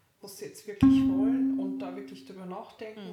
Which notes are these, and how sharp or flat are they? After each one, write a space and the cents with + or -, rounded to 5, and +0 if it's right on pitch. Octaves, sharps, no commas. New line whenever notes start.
C4 +40